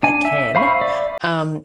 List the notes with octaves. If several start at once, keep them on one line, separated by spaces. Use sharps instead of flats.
D4 G#5
E5
C5 F5 B5 C#6
D5 E5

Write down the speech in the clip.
they can um,